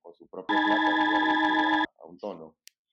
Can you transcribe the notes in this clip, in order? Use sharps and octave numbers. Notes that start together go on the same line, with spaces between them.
D#4 G#5 A5 B5 G#6 A6